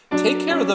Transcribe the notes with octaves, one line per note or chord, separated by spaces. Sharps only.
F#3 D4 D5
C#4